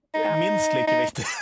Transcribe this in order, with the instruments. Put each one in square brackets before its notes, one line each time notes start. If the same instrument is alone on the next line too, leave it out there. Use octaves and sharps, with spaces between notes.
[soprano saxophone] D#4
D#4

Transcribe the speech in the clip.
Ja. Minst like viktig.